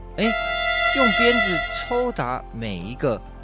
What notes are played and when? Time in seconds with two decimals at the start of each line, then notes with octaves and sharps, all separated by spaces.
0.22 E5 F5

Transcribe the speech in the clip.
诶，用鞭子抽打每一个